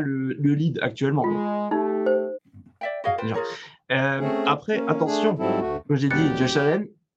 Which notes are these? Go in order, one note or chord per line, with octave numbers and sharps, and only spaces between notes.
G#3 F4
A3 D#4 G4
C5
D5 E5 G5
F#4 G#4 D#5 F5
F4 B4 C5 G5
F4 G#4 A#4 C#5
A3 C4 C#4 G#4
A#3 C#4
A3 D4 G#4
G#2 F#3 G3 C4 E4 A4
D2 A3 F#4
D#1 B2 F#3 G3 G4 F#6 A6 C#7